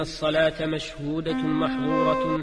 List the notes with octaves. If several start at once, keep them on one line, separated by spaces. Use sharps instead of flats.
C4
C5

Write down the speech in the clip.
الصلاة مشهودة محظورة